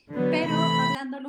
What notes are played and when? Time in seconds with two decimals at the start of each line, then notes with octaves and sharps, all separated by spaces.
0.11 D3 F#3 B3
0.47 C3 E3 A3 B5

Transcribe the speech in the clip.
Pero hablándolo